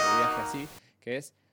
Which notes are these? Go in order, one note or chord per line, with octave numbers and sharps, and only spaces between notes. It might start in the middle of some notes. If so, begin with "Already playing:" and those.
Already playing: A#3 D#4 F#4 D#5